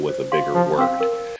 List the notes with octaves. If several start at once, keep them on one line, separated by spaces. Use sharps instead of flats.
C5
F5 C6
F3 C5
C4 F5 C6
A#4